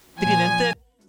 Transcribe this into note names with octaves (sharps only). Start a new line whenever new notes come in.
A#2 F3 G#5